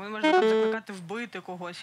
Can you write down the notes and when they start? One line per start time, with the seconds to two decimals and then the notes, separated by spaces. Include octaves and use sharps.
0.23 D#4
0.33 F#4
0.42 A3